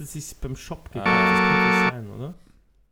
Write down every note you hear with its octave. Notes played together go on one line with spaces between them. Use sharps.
F#3 A#3 A4 C#6 D6